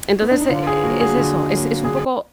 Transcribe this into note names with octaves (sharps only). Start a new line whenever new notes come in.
B3
D4
D#4
D3 F4
G#4
F#3 A#3 F#4
G#4
D3
F#3 A#3
D3 G#4